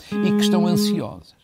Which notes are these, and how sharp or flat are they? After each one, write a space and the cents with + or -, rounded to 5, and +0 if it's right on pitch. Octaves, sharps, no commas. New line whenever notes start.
G#3 -5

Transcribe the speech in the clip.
E que estão ansiosas.